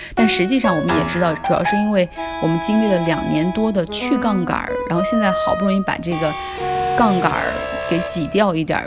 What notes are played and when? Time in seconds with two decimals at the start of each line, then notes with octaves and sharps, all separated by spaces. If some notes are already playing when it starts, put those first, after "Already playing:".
0.17 F#4
0.64 C#5
0.89 E2
1.44 G5
1.65 G#5
2.14 E4 G#5
3.88 G#3
4.01 B3
4.68 B4
4.96 D#5
6.12 F#4 G5 C#6
6.58 C#2 F#4 A#4
7.34 C5 D5 E5